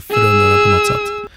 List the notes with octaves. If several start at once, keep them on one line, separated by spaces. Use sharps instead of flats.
G#4 E6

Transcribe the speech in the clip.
förundrande på något sätt.